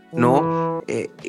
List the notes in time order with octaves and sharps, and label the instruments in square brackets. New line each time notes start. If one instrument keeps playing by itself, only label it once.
[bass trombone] E3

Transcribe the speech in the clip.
¿no? Eh,